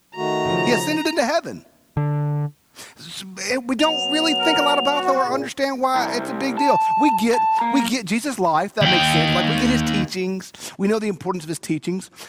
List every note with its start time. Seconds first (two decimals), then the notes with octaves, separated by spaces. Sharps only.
0.16 D#3 A3 F#4 A#5
0.45 C#3 F3
1.97 D3
3.79 F#3 B3 F7
4.39 A#4
4.94 F#4
5.20 A#2 C#3
5.95 C2
6.57 A5
7.34 A5
7.59 A#3 A#5
8.82 D#2 G5